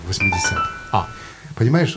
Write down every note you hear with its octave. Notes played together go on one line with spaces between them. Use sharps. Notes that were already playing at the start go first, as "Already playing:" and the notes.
D7
A5
F#6
E6